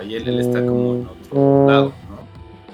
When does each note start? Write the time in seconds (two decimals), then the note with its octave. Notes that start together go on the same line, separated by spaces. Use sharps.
0.25 B2
1.34 C#3